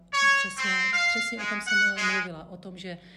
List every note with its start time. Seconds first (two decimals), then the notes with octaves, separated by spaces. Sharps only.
0.12 C#5
0.57 C4
0.92 F5
1.37 G#3
1.66 F#5
1.96 G#3